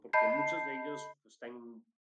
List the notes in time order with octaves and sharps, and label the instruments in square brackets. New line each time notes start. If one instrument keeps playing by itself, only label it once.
[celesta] D#5 A5 B5 G6 C7